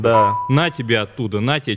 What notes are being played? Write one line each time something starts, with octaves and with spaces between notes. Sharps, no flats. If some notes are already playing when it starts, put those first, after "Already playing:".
B5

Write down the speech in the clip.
Да. На тебе оттуда, на тебе.